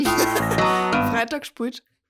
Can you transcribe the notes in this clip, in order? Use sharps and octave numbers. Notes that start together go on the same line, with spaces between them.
A2 F4 G5 D#6
A1 A#6
F#3 B3 D#5 A5 A#5
G#1 G2 B3 D#7